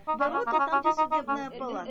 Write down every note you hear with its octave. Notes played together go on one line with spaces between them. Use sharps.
D#4
C#4
C#4
A#3
D#4
C#4
C#4
D#4
D#4
D#4
C#4